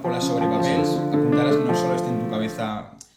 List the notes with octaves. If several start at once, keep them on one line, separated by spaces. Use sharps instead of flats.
F3
C#3
F3
F3
D3
D3
D3
D4
A3
F3